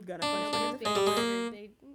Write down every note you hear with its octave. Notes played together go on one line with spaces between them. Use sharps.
D4
D4
G#3
G3
G#3
A#3